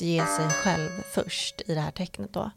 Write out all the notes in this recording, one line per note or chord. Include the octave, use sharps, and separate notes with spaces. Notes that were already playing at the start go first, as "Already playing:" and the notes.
G2
C#5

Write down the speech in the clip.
ge sig själv först i det här tecknet då.